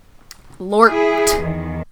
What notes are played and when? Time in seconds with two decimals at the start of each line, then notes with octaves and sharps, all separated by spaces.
0.89 E4 G#4
1.37 E2 D#3